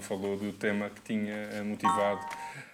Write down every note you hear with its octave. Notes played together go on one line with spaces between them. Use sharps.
G5 A#5 C#6 E6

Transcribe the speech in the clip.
falou do tema que tinha motivado